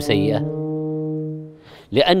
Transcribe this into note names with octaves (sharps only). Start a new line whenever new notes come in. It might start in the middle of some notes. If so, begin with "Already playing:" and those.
Already playing: D3
D#3